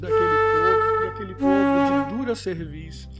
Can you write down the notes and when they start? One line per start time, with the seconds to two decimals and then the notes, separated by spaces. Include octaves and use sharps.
0.07 A4
1.40 C#4